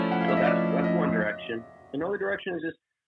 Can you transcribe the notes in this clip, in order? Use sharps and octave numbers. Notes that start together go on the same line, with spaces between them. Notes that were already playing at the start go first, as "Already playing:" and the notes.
Already playing: F3 A3 C#4 E4 C#5 D5
F#5
F5
E5
D#5
D5
D#5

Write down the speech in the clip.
So that's that's one direction. Another direction is just